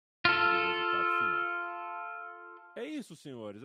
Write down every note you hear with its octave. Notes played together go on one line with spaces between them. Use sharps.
F4 A4